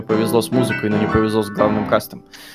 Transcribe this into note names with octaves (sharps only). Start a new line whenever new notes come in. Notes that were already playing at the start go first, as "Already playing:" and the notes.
E3 G3 C5
E3 F#3 G3 C4 E4
F#6 G6 B6 C#7 E7
D#3 E3 G3 A#3
C#6 E6 F#6 A6
G1 D#2 C3 D#3 C4 A6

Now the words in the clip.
повезло с музыкой, но не повезло с главным кастом.